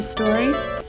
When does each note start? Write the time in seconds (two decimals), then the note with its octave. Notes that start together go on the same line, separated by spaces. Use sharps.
0.17 A#2 F#3 A3 D5
0.26 C#5
0.35 C5 D5
0.53 D5 E5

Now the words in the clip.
story.